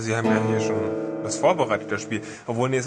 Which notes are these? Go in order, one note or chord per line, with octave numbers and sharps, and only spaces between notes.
A2 D#3 A3 B3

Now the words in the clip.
sie haben ja hier schon das vorbereitet, das Spiel. Obwohl, nee, es